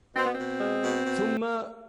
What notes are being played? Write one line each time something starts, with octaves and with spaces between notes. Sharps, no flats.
B2 C4
B3
B2 C4
G#3
B2
B2